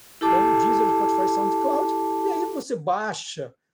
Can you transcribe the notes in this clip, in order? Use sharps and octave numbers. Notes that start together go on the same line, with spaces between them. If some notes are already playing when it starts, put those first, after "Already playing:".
E4 G4 A4 A5 D6